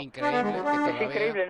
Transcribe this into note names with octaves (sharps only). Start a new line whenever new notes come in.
D4
B3
G#3
F#3
D4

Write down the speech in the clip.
Increíble que Es todavía... increíble,